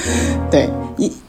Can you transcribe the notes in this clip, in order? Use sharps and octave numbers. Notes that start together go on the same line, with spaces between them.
E2 B2 A#3 C#4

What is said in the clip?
对，一